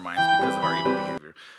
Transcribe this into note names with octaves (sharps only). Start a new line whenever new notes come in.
E3 G5
G3 C4 G4 B4
E3 B5
G3 C4 G4 B4